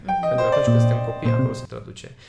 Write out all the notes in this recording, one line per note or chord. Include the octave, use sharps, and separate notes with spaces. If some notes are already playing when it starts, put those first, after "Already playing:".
G5
D#5
C5
D5
A#2
A#2 C5
C3